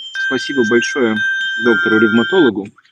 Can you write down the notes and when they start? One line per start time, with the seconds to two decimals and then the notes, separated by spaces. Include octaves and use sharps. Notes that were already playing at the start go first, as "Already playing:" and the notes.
Already playing: G7
0.15 G6
0.40 G7
0.65 G7
0.90 G7
1.16 G6
1.41 G7
1.66 F6
1.92 F6
2.17 G7